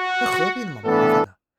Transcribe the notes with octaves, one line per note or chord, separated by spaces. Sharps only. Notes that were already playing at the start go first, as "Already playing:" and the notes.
Already playing: F#4
A2 E3 B3 D4 A4